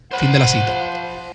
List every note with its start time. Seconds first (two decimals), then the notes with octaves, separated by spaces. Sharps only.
0.11 C5 F#5 B5
0.64 F3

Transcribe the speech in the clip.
Fin de la cita.